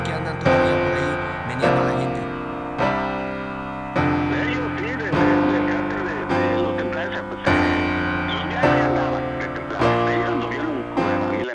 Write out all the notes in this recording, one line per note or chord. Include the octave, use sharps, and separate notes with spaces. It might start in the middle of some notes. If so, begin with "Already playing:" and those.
Already playing: F1 F2 F3 A#3
G1 F2 F3 C4
C2 C3 F3 A#3 D4
C2 C3 G3 D4
F1 F2 D3
G1 G2 D3 F3
G2 F3 C4
G1 F2 D3
D2 C3 F3 D4
A#1 A#2 A#3 D4
G2 F3 C4